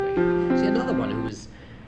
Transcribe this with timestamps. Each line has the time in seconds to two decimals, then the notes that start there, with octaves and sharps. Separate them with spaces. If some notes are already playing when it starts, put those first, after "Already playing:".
Already playing: G4
0.17 F3
0.50 C4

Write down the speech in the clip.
way. See, another one who was